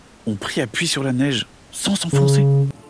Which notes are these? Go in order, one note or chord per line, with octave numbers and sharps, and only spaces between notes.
C#3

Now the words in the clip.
on prit appui sur la neige, sans s'enfoncer.